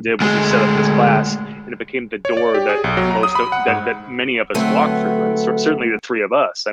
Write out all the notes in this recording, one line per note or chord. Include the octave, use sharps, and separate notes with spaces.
D2 G#3
C#5
D5
G4
G#4
B1
F#3
A#5
D#6
B5
F#5
G#2
D3 F#3 A3 B3 C4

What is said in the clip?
did was he set up this class and it became the door that most of, that that many of us walk through and cer- certainly the three of us i